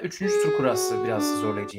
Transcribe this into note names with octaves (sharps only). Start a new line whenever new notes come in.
G#4
F#4
D4